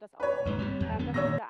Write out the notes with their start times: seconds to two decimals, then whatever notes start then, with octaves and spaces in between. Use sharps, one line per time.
0.20 B4 C#5
0.45 D2 G#2 C#3
0.58 C3 F3 G3
0.80 E2
0.99 D3 B3
1.14 A#2 D#3 C#5 E6 A#6